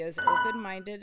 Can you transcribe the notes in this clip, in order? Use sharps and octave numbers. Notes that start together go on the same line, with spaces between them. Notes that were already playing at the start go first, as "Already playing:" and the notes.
F#6
B5
F#6